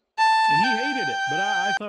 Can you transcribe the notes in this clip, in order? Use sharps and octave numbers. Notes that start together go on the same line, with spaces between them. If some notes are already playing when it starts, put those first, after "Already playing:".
A5
G5